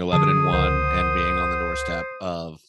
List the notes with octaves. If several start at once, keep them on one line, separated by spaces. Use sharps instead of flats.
D3 F3 G#4 A5 D#6
C#2 A#4 C5 F#5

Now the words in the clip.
11 and 1 and being on the doorstep of